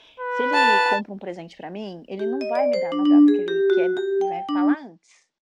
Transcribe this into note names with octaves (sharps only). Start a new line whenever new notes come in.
B4
A5
G4
D#5
D5
C5
D4
D4
G#4
G4
F#4
G4
G5
D4